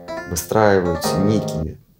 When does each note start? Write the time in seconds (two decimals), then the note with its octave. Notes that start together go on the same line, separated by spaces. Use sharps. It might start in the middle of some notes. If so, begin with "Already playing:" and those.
Already playing: F2
0.08 E4
0.17 F4
0.85 C#4
0.95 D4
1.04 A1 G#2 D#3 D#4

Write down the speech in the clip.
выстраиваются некие